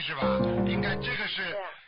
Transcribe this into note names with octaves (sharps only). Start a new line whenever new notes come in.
C2 C5
A#2
C2
C#3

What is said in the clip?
是吧？应该这个是